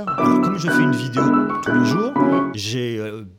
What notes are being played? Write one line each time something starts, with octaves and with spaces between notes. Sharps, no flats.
E6
D3 F#3 B3 E4 D6
E6
D3 F#3 B3 E4 F#6
D3 G#3 B3 E4 E6
E6
C#6
D3 G#3 B3 E4 F#6
D6
C#3 F#3 C#4 E4 B5
C#6